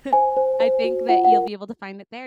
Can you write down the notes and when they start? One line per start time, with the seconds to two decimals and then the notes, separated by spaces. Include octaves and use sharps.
0.13 C5 G#5
0.37 C5
0.60 C5
0.84 F#4
1.09 F4 F#5
1.25 F#5
1.32 A#4